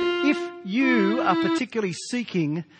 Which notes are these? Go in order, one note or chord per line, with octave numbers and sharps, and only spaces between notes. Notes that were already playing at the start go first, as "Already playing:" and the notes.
Already playing: F4
E4
E4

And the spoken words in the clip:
if you are particularly seeking